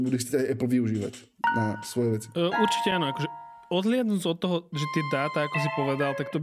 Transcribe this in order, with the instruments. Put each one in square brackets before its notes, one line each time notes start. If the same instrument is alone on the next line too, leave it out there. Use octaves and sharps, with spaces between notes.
[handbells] A#5 F#6
[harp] F5 G#5 A#5 B5
[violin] C6
[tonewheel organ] E5 A5
C#5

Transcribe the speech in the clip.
bude chcieť aj Apple využívať na svoje veci. E, určite áno, akože odliadnúť od toho, že tie dáta, ako si povedal, tak to